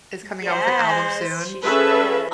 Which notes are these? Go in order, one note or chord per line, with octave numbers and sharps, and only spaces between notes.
C5
C#4 G#4 A4 B4 E5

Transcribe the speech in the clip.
is coming yes, out with an album soon. She sure is.